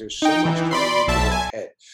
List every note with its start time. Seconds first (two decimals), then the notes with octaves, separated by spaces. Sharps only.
0.22 D#4 G5
0.45 E3
0.71 D5 B5 C6
1.08 B1 E5 A5
1.31 G#5